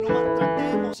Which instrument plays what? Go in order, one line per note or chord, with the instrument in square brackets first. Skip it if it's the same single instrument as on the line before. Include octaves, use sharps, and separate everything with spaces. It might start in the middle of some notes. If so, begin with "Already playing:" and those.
Already playing: [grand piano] A4
[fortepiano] E3 [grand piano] B4
[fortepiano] E4 [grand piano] B4
[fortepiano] E3
D4
G#3